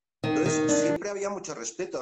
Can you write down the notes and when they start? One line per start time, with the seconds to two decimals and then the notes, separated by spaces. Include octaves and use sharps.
0.24 D#3
0.46 D#3
0.69 D4